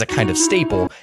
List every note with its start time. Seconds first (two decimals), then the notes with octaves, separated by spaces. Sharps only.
0.08 D#4 F#4
0.40 E4
0.70 C#4 E4